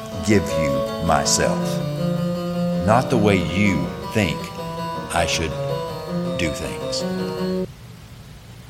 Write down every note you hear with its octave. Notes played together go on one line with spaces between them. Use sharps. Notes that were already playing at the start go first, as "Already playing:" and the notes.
Already playing: A3
G#2
E3
C#4
A3
C#4
A3
E3
F2
D3
D3
F3
F3
F3
F3
F2
D3
F2
F2
F2
G3
D#2
G3
E3
G3
E3
E3
D#2
C#3
D#2
C#3
E3
D#3
F2
C3
C3
D#3
C3
F#3
D#3
F#3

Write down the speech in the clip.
give you myself. Not the way you think I should do things.